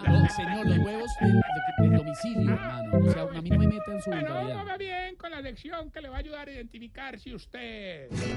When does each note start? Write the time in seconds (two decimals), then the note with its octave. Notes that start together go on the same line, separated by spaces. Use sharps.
0.06 F#2 C#3 E3 G#5
0.63 G2 D3 F3 A3
1.21 A2 F#3 A3 G5
1.41 F5
1.49 F#5
1.78 G#2 E3 A3 E5
2.35 A2 F#3 A3
2.93 G2 E3 G3 C5
3.12 C#5
3.50 E2 C3 E3 G#3 D#5